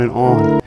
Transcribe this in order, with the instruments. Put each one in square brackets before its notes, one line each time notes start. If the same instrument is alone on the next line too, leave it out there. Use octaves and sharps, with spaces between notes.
[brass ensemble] D3 A3 E4 A#4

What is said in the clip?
and on.